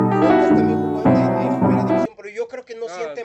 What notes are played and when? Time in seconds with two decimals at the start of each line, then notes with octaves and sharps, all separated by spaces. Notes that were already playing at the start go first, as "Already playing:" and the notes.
Already playing: B2 G3 D#4 A4
0.11 G4
0.22 E4
0.30 F#4
0.49 G2 D#3 A3
1.05 C2 B2 F#3 C4 E4
1.61 B1 B2 G3 C4
1.89 E4